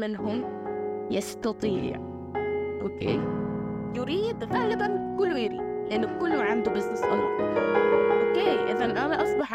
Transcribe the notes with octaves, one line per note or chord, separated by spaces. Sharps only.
G#2 F#3 C#4 G#4
F#4
G#4
F2 C#3 F#3 B3
G#4
A#1 G#2 D#3 G#3 B3
B1 B2 F#3 B3 F#4
F#4
G#4
G#2 F3 G#3 D#4 F#4
G#4
F#4 A#4
G#4 B4
G#2 F3 G#3 D#4 B4 D#5
A#4 C#5
G#4 B4
A#4 C#5
G#4
F#4 A#4
C#2 C#3 G#3 D#4 F#4
G#4